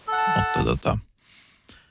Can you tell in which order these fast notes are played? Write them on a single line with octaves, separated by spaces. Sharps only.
A4 F#5 A5